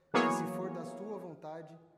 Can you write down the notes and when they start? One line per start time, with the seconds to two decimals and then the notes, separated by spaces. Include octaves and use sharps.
0.14 E3 F#3 A#3 B3 G#4 C#5